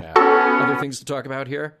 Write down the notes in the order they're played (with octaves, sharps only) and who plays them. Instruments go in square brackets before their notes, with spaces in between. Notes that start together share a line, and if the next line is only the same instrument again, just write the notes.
[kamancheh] B3 C#4 [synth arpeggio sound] F#4 A4 A5